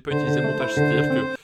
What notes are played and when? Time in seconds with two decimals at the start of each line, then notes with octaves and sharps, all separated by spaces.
0.11 D3 C5
0.27 D3
0.44 A3
0.60 E4
0.77 D3
0.94 D3
1.10 C4